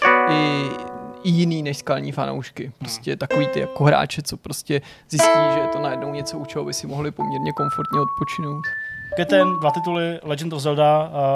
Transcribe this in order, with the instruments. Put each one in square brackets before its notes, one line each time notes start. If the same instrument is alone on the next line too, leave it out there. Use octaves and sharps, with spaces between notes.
[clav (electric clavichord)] B3 F#4 C#5 D5
[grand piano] C4 C5
[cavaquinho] E4 A4
[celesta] A5
E6
C#6
A6
D5
D4
C#6
A5